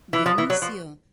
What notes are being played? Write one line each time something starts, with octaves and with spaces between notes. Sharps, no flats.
E3
F3
E3
F#3
F3